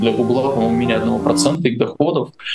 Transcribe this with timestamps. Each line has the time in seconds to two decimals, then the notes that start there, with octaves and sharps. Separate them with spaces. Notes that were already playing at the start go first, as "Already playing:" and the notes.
Already playing: A2 E3 G4
0.19 F4
0.51 F2 E3 G4
0.85 F4
1.19 G2 D3 F3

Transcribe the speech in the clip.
для Гугла, по-моему, менее одного процента их доходов,